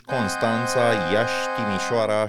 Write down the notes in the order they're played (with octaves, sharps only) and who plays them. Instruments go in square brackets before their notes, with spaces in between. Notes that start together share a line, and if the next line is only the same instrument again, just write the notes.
[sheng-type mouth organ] C4 C5 D#5 F#5 G#5 G6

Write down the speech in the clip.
Constanța, Iași, Timișoara